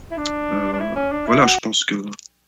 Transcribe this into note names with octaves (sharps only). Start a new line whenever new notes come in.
E4
D4
D4
E4
C#4
D4
E4
F#4